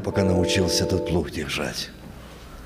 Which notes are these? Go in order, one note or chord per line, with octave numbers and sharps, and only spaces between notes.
D#4 F4 A4 B4 D5 A5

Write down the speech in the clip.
пока научился этот плуг держать.